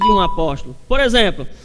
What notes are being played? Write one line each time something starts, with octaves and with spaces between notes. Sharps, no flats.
B5